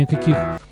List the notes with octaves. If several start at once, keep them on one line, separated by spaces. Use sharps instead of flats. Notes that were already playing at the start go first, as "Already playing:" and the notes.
Already playing: F#5
B2 B3 E4
E2 E5 E6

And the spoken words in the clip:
о каких